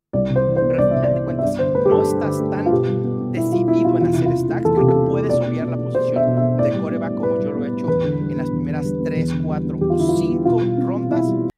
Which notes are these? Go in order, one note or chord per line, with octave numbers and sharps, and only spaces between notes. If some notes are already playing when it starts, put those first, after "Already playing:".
C2 D5
C3
C5
E3
C5
B3
C2 D5
C3 E5
D5
E3
B3
E5
G2 D5
D3 C5
A3 B4
G4
G2 A4
G2
D3
A3
G2
F4
B2 G4
G3
B3
B2
B2 E4
G3 F4
B3 E4
B2 F4
E2 F4
C3 E4
F4
E3
A3
E2 A4
C3 G4
A4
E3
A3
B2 D5
B3
B2
B3
B2 C5
B3
E5
B2
B3 E5
A2 D5
G3
B3
A2
A2 B4
G3
B3
A2
E2 B4
D3
G3
B3
E2
D3
G3
B3
E2
D3
G3
B3
E2 G4
F4
D3 E4
F4
G3
B3
B2 F4
G3
C4
B2
B2 E4
G3